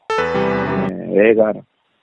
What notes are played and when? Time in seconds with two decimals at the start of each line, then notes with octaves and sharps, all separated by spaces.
0.10 A4
0.18 E2 B4
0.34 C3 E3 G3
0.51 E2
0.66 C3 E3 G3